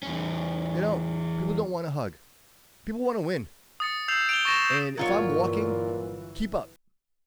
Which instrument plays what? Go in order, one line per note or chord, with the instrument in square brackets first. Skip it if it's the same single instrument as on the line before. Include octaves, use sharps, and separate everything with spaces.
[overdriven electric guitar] E2 C#4
[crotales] D#6 A6 C#7
E6 G6 C7 E7 F7
D7 F7 G7
C#6 A6 A#6 E7 F7
G6
[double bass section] G1 E3 [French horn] A#2 [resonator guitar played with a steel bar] F#3 F4 C#5